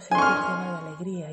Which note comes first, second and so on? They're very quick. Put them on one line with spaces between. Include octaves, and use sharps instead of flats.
G#5 C6 C#6 F6